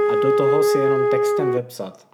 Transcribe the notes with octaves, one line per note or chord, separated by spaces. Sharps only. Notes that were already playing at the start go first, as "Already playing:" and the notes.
Already playing: G#4
F#4